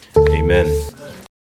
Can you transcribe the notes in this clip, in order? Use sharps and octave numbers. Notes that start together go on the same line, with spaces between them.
D2 A4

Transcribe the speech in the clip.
Amen.